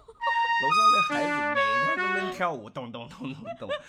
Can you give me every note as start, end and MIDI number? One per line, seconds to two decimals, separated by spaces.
0.22 0.66 82
0.71 1.09 87
1.10 1.50 62
1.55 1.93 73
1.97 2.30 66